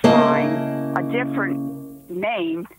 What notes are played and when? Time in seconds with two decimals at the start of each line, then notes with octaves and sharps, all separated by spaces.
0.04 C#3 A#3 E4 D#5 A5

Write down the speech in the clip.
mind a different name